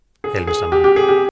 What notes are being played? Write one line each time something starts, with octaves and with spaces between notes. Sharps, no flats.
G#4
G#4
G4
G4
G#4
G4